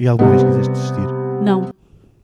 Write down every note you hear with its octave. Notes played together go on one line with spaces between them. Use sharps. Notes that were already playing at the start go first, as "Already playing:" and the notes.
C3 G3 B3